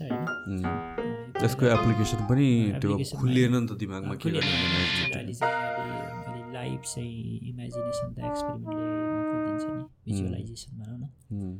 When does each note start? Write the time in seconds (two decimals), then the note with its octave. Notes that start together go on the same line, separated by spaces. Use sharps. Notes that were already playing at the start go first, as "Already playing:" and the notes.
0.10 B2
0.27 F6
0.64 E2
0.98 A#3
1.35 G4
1.75 A2 C#3 G3 A#3 F4 D#6
2.03 B3 G#4 F#5
2.21 G5 G#5
4.43 D4 F4
5.41 A#4 D#5 F5 A#5 F#6
7.73 D5
8.22 D4
8.66 D#4